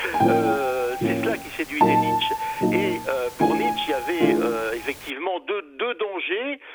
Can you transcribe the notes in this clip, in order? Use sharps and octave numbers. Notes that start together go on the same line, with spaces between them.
G#5
A2 F3 A#3 C#4 G5
A2 F3 A#3 C#4
A#2 F#3 A#3 D#4 A5
A#2 F#3 A#3 D#4
E3 A3 D4 F4 G#5
E3 A3 D4 F4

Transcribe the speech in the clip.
Euh, c'est cela qui séduisait Nietzsche. Et euh, pour Nietzsche, il y avait effectivement deux, deux dangers.